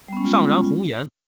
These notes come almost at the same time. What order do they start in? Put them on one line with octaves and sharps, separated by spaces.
G3 B3 C#4 G#3 F4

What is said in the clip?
上然弘言。